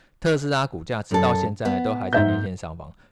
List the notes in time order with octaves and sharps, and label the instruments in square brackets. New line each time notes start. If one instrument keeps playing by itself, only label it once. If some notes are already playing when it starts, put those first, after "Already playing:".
[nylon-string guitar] F#2 A4
B3
[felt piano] G#2 E5 G6